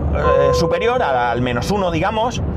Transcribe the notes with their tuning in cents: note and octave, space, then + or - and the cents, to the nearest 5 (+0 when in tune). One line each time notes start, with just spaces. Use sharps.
B4 +10 C6 -10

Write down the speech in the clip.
eh, superior, al menos uno, digamos,